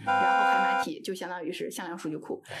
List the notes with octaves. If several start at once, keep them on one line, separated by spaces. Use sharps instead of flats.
C4 B4 F5 G5